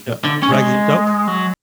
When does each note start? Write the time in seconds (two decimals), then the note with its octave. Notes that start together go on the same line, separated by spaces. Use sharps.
0.25 D3
0.43 C#4
0.51 G#3
1.27 F#3